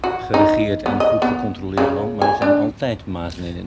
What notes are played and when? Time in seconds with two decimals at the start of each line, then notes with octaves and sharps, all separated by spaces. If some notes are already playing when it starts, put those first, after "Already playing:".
0.04 F#4
0.34 D#4
0.86 B3
1.00 D#5
1.22 B3
1.78 C#3
2.22 G#5
2.42 D4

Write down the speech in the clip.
geregeerd en goed gecontroleerd land, maar er zijn altijd in.